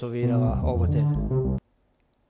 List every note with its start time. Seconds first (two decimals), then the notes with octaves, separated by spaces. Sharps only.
0.23 B2
0.48 C2
0.62 D#2
0.74 F2
0.88 D3
1.15 G#1
1.30 C3
1.44 C2